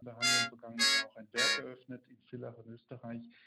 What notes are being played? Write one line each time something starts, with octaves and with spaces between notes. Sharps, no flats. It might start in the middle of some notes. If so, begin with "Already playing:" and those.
C#4 G#4 F5
A#3 C#4 G#4 C#5
G#3 F4 A#4 C#5